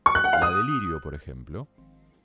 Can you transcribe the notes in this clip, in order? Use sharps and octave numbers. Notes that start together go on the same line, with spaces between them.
C#6
F#6
F#5
F5
D#6